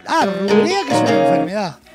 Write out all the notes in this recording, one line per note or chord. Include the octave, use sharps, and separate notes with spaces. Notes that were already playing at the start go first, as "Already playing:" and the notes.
G3
A#2 D3 G#3
B4
A#2 D#3 E3 F#3
C#3 A#3 C#4 D#4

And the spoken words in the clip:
Ah, rubrea que es una enfermedad,